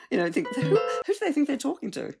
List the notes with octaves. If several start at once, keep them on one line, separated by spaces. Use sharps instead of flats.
B4
D#3 C#4
A4 C5 F5 E6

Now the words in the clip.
You know, think who who do they think they're talking to?